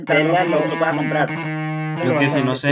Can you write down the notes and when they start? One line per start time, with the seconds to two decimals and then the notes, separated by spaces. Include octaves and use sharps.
0.09 D#3
0.39 E3
0.48 F3
0.57 E3
0.69 E3
0.92 D3
0.99 D#3
1.29 D#3
1.37 E3
1.44 D#3
1.97 E3
2.08 D#3
2.19 D3
2.34 C#3